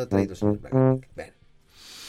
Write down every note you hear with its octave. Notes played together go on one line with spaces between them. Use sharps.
G2
G#2
C3